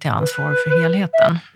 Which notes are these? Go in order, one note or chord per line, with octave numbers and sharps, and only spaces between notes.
B4
E5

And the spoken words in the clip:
till ansvar för helheten.